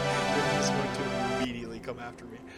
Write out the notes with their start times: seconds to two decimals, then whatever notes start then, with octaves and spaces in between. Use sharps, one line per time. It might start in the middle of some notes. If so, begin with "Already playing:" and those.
Already playing: C#3 G3 B4 D5 E5 F#5 G5 A5
0.16 E5 G5
0.53 B2 G3
0.89 E5 G5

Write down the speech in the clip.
then he is going to immediately come after me.